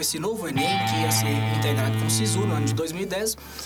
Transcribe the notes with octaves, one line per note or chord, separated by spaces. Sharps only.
A2 G5